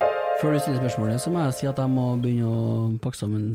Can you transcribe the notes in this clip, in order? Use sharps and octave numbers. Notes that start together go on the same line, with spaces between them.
G#4 A4 C5 D5 D#5 F5